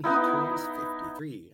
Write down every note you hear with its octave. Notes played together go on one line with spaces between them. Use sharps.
B3 D#4 E4